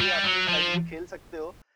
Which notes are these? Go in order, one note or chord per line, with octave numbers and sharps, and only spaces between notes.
G3
F#3
F3